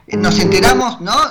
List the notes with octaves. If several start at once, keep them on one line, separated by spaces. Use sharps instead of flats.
G#2 G#3
G#3
G2 G3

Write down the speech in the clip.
nos enteramos ¿no?